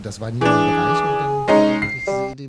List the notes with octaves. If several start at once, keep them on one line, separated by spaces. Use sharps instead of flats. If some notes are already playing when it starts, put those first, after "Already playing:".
E3 D4 G#4
G#3 C#4 D#4
C7
G3